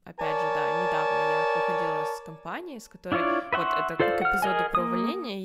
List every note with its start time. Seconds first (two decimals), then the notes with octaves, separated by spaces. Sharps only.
0.19 A#4 C#5 D5 G#5 A5
3.12 D4 E4 F4 C#5 D5
3.53 B4 E5 F#5 C6 C#6
4.00 F4 A4 C5 D5 F5
4.21 F#5 F6
4.42 G#4 A#4 D#5 G#5
4.75 A#3 D#6